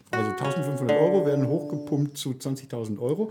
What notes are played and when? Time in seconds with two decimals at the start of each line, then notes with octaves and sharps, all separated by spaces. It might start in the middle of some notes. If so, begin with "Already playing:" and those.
0.13 F#4
0.44 C#4
0.89 D3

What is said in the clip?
Also 1500 Euro werden hochgepumpt zu 20.000 Euro.